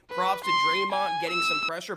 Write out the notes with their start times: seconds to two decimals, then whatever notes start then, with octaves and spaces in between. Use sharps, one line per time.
0.11 B4
0.45 C6
0.92 G#5
1.30 E6